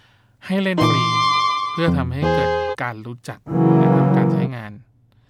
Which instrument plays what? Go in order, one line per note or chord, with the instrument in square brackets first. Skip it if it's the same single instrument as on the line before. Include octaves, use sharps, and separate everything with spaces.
[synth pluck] A#2 E3 D#4 [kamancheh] C6 D6
[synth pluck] F2
[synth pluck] E2 [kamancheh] G#4 C5
[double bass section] C#3 E3 F#3 A#3